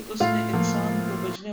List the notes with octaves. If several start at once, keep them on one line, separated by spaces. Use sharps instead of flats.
A2 F4 F5
F3 A#3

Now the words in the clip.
اس نے انسان کو بجنے